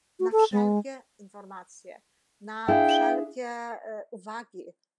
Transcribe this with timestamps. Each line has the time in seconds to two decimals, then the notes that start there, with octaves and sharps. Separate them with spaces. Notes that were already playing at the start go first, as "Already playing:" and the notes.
0.19 F#4
0.32 A4
0.52 G#3
2.68 D4 E4 G#4 E5 F5 G5